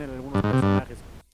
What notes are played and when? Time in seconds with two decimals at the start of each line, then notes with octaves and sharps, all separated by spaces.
0.35 G2
0.44 G#2
0.53 C3
0.62 G2